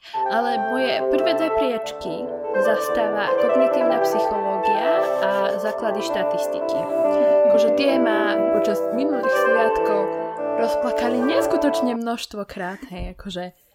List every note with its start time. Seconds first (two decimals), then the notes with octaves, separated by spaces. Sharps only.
0.14 C3 A5
0.24 G5
0.35 C3
0.55 A3
0.77 C3
0.97 C3
1.18 A3 E5
1.29 A5
1.39 A3 E5
1.50 A4
1.60 A3
1.81 D3
2.02 E2
2.22 D3
2.43 E2 A4
2.54 C5
2.64 D3 D5
2.75 D5
2.86 E2
3.07 D3
3.27 E3 C5
3.37 D5
3.48 C3 E5
3.58 E5
3.69 E3 D4
3.80 E4
3.90 E3 G4
4.00 G4
4.11 A3 A4
4.32 A3
4.53 E3
4.62 A5
4.73 E3 G5
4.84 E5
4.94 C3 D5
5.15 C3
5.36 A3
5.57 C3
5.78 A3 E4
5.88 G4
5.99 A3 E4
6.10 D4
6.20 A3
6.41 C3
6.61 D3 E4
6.75 D4
6.82 G3
6.89 E4
7.03 G3 D4
7.25 G3
7.45 G3
7.66 G2
7.87 G2 E4
8.08 G3
8.29 G2
8.49 G2
8.71 E3
8.91 G2
9.12 G2 G4
9.22 C5
9.33 G2 D5
9.44 C5
9.54 G2 A4
9.75 E3
9.96 A3
10.17 A3
10.38 A2 D4
10.58 A3
10.79 A3
11.00 A2
11.21 A2 G4
11.31 E4
11.40 A3 D4
11.50 E4
11.63 D3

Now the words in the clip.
Ale moje prvé dve priečky zastáva kognitívna psychológia a základy štatistiky. Akože tie ma počas minulých sviatkov rozplakali neskutočne množstvo krát, hej, akože